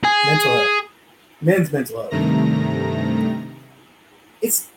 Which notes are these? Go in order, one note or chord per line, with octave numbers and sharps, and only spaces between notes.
G#4 G#5
G2 C3 D#3 A3 A#5 A#6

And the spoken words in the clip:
Mental health, men's mental health. It's